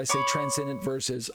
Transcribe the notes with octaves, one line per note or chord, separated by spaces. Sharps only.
C#5 B5 D6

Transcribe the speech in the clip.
I say? Transcendent versus